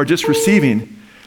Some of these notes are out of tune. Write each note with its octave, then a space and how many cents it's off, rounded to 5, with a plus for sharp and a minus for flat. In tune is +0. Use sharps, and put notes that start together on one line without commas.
A4 +45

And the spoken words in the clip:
are just receiving.